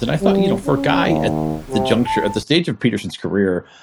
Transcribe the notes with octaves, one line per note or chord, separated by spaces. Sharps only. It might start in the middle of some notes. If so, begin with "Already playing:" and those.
G3
C#4
D#2
C3
A5